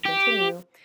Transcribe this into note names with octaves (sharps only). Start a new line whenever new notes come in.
G4